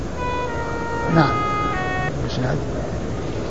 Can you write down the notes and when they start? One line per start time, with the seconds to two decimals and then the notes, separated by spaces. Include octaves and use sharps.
0.17 B4
0.48 A#4
1.11 G#4
1.73 F#4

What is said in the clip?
نعم.